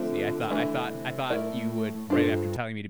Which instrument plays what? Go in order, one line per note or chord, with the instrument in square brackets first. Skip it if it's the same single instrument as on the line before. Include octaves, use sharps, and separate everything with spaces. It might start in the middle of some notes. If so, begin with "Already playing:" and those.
Already playing: [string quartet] D3 [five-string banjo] F3 A3 C4
[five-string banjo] E3 A3 D4
[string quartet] C3
[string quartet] A2 [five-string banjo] A3 E4 A#4 D5
[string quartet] G2 [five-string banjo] D4 F4 A4 C5